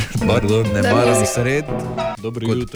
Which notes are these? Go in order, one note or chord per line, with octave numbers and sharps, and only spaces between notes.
A3 A#4 D#7
C5
F#4 D#5 G#5
C5 D5 E5 G5 D6
A1 B2
E5 F#5 A#5 D#6 G#6 D7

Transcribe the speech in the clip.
pardon. Ne Daj maram muziko. sred. Dobro kot jutro.